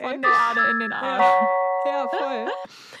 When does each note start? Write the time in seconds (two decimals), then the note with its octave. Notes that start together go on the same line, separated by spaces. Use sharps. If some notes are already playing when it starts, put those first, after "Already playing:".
0.23 D6 D#6 A6 B6
0.55 E6 G#6 A6
1.19 C#5 F#5 A#5 C#6 B6